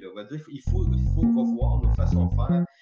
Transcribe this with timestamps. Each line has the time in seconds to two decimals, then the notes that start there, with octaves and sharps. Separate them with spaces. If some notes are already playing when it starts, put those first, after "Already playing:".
0.67 E1
0.87 B1
1.06 F#1
1.23 A#3
1.61 A#1
1.83 A1
1.98 E1
2.12 F2
2.32 G1
2.49 F3